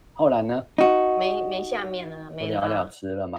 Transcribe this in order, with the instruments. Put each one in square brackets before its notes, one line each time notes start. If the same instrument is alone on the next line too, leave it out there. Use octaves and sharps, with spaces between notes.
[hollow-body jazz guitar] D#4 F#4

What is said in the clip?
后来呢？没没下面了，没了了之了嘛？